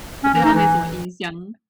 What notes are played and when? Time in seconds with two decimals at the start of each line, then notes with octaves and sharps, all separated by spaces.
0.24 C#4
0.34 E3
0.45 D#4
0.55 E3